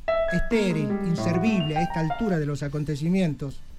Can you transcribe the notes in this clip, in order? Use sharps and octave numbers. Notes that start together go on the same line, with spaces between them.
E5
G#6
A#3
G#3
G3
A2
F#4
A3
F7
G5
A#5
F5